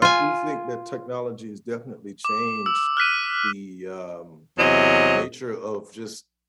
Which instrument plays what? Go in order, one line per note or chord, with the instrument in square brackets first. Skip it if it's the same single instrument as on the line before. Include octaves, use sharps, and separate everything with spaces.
[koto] F4 G#5
[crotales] D6
E6
F6 F#6 B6 D#7
[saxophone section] E2 C3 F#3 D#5